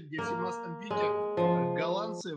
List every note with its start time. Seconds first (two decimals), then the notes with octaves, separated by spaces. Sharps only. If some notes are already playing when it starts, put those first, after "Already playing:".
0.18 A#3
0.90 G#3
1.37 F3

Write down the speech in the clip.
где в 17 веке голландцы